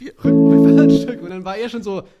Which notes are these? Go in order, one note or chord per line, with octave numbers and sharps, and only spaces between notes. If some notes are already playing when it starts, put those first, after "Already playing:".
E3 A3 C#4